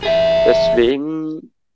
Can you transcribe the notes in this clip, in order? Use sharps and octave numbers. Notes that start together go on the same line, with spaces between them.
G#4 E5